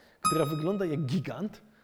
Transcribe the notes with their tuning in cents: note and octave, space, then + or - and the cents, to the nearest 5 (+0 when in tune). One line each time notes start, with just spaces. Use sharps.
D#6 +15